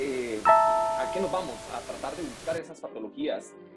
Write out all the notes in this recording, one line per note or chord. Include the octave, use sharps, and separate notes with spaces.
E5 A5 A#5 E6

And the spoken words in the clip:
a qué nos vamos? A tratar de buscar esas patologías